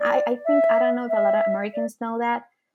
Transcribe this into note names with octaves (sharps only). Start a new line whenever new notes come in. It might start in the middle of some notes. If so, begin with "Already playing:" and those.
Already playing: D5
E5
E5
D5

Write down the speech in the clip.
I, I think I don't know if a lot of Americans know that.